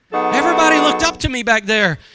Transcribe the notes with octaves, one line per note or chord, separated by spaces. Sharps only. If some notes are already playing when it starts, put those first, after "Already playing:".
F#3 B3 D#4 F#4 G#4 A4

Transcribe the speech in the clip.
Everybody looked up to me back there.